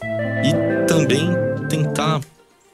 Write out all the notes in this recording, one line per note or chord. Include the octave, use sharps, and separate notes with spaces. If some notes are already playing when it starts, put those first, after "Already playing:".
A2 E5
D5
C4
E5
E3
D5
G3 C5
A2
C4
D3
D3
A3